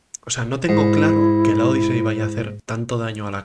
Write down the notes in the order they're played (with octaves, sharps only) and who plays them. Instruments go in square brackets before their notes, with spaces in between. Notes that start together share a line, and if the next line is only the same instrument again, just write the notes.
[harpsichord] G#2 [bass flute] E4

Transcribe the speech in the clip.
o sea, no tengo claro que la Odyssey vaya a hacer tanto daño a la